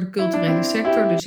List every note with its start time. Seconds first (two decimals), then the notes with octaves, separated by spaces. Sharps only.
0.19 E4
0.33 D4
0.47 C4 E4
0.85 E4 G4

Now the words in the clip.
de culturele sector. Dus